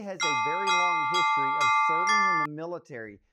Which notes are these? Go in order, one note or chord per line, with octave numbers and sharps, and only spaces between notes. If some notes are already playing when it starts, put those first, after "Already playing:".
A5 D6 F6 C7
A5 D6 F6 C7
A5 D6 F6 C7
A5 D6 F6 C7
D6 A6 C7